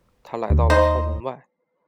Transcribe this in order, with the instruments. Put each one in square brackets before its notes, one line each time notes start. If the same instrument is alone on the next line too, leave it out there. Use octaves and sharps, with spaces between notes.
[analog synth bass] D#2
[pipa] D#4 C5 D#5